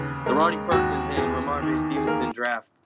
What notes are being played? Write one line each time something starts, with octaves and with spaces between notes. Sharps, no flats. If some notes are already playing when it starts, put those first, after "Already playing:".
Already playing: D#2 C#3 B4
G#3 A#4
D#2 F#4
E2 G#4
D#3
G#4
A#3 A#4